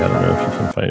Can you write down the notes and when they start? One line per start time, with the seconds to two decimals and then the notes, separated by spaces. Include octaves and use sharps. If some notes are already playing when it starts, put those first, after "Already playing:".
Already playing: A#1 B2 G#4
0.14 B1
0.40 F#1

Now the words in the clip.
I don't know if you can find